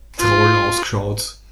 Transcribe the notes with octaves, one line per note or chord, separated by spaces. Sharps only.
F4